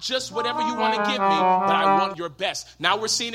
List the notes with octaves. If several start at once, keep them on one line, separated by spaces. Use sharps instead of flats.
D4
D#4
A3
G#3
G3
F#3
G3
G3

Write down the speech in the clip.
just whatever you want to give me, but I want your best." Now we're seeing